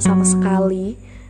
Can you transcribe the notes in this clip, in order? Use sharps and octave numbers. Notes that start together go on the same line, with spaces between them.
F#3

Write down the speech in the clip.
sama sekali,